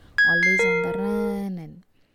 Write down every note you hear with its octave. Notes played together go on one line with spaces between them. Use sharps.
G#6
C7
A#4